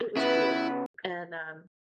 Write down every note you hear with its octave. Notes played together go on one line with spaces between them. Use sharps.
C#3 B3 E4 B4